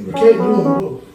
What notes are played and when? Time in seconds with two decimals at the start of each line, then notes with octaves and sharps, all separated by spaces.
0.14 C#4
0.40 B3
0.65 C#4